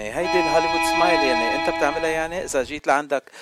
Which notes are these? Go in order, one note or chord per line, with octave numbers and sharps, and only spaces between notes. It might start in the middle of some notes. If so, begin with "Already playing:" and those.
E4 G#5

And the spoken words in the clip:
هيدي ال Hollywood smile يعني أنت بتعملها يعني؟ إذا جيت لعندك